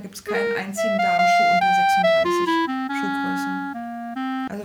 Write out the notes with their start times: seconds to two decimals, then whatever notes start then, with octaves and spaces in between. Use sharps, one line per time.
0.28 G#4
0.34 A#4
0.78 E5
0.99 F5
1.19 F5
1.61 G5
2.04 E5
2.25 F4
2.47 E4
2.68 C4
2.89 C#4
3.74 A#3
4.16 C4